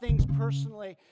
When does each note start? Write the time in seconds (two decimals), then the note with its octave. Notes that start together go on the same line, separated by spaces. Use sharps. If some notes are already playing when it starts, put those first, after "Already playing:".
0.09 C#3
0.19 B2
0.29 C#3